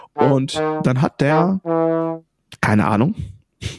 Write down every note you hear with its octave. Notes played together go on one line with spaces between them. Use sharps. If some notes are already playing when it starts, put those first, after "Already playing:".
D3
D#3
D#3
E3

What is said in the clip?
und dann hat der, keine Ahnung,